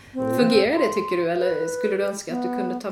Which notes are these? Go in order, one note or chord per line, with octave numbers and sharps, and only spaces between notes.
C4
C6
B4
B3